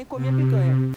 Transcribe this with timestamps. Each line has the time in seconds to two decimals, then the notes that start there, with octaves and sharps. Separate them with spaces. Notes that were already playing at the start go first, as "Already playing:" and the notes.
0.14 C3